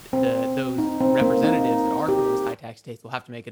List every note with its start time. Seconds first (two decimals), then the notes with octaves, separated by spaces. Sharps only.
0.13 C4
0.78 D#4
1.00 C4
1.21 A#3
1.43 D#4
2.08 G4